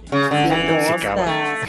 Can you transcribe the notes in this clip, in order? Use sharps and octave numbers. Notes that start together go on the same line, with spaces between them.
C#3
D3
E3
A3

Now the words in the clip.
Sí, se intoxicaban. langosta.